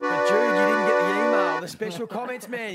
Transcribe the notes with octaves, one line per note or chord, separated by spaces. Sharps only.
D4 F#4 B4 D5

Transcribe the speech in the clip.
But Jude, you didn't get the email, the special comments, man.